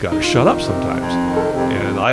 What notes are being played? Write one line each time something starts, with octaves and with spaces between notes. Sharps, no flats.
D#4
F2 F4
D#3
C3
F2
F2
D#3
C3 A4
F2 G4
F2 F4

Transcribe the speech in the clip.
got to shut up sometimes. And I